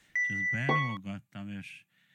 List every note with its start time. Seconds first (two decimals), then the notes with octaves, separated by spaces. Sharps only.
0.15 B6
0.69 C#6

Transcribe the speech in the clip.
és ezt belógattam, és